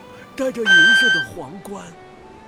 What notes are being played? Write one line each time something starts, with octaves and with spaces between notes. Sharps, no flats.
G6